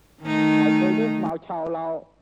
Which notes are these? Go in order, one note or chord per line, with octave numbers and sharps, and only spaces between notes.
D#3 A3 D#4